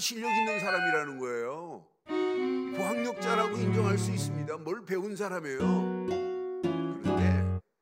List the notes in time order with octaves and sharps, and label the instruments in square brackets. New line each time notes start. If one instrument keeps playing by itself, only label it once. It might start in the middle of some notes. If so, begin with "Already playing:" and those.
[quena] A5 [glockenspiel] C7 D#7
[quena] D#5 [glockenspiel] D#7
[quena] F#5 [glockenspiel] F#6 G6
[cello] D#4 F#4
C4
D5
F#3 G#4
A2 F#3
D3
[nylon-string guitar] F#3 B3 A#4
F#4 F5
E3 C#4 F4
G2 E3 D4 E4 F#4 G#4
F#2 G#4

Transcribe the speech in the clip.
실력 있는 사람이라는 거예요. 고학력자라고 인정할 수 있습니다. 뭘 배운 사람이에요. 그런데